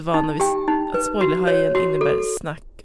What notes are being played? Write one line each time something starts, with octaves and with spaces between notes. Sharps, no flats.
D#4
G4 G5
D#4
B4
F#4
C#5
F#4
A4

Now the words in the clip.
vana vid att spoilerhajen innebär snack